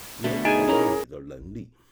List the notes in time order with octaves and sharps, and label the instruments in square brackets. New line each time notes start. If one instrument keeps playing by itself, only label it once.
[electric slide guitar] B2 D3 A3
[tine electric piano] D#4 [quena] G#4 [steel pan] G#5
[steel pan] C#4 A#4 [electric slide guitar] E4 C#5 A#5